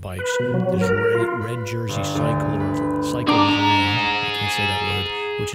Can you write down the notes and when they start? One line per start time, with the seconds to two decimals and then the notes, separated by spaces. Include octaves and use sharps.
0.19 B4
0.40 B2
0.54 F#3
0.81 A#4
1.15 F4
1.41 B4
1.89 G1
2.15 D2
2.60 B4
3.28 D4 G#4 A#5 D6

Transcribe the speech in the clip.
bikes. There's Red, Red Jersey Cycler Cyclery. I can't say that word, which